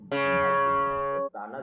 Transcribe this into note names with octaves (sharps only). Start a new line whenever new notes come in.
C#3